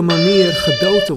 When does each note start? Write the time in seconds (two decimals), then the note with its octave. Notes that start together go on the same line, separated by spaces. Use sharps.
0.11 D5